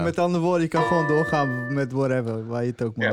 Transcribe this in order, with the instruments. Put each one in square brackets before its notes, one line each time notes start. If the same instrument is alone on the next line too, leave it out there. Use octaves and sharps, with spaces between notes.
[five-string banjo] E3 F4 A#4 [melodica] D5 [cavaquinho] B5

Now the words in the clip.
met andere woorden, je kan gewoon doorgaan met whatever, waar je het ook maar Ja,